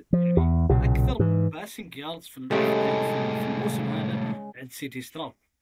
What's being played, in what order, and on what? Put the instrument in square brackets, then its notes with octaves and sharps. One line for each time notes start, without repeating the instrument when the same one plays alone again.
[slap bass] F3
E2
B1 A#2 C#3
G#2 E3
[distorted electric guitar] C2 A2 [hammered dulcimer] C#3 G#3 [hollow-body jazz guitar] A3 G4